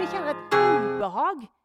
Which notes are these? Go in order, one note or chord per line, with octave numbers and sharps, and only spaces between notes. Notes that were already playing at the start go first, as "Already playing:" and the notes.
Already playing: G#2 F3
F2 C3 G#4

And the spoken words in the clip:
Vi kjenner et ubehag